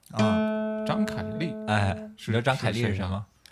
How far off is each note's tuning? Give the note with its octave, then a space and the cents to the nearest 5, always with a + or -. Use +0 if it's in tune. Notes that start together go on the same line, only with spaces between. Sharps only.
A3 -30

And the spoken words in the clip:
啊，张凯丽哎，你知道张凯丽是什么？